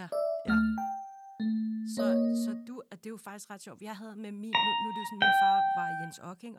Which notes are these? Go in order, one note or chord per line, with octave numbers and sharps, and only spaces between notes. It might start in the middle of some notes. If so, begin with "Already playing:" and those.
D5 E5
D2 A3 F6
G5
A3
A#3 C#5 D#5
A#5
G5